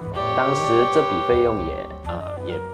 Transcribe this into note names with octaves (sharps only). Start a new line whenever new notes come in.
G4 C#5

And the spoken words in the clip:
当时这笔费用也啊、也